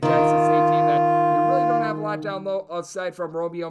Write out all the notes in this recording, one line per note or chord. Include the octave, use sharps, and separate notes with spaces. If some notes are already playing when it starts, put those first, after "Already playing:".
D#3 F4